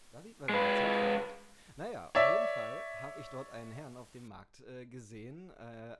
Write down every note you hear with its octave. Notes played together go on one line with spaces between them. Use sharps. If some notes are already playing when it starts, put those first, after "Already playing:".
G#3 B4
C#5 D5 E5